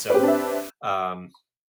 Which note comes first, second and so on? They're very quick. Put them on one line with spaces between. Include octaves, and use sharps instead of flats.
B4 G4 C4 D4 E5